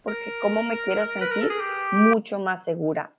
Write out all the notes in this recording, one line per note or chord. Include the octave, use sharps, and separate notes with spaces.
A#4
B4
A#4
A4
G#4
G4